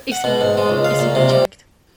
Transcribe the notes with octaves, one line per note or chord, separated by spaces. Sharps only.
F#5
B2
G#2
G#3
C#2
F5
A#2
C3
G3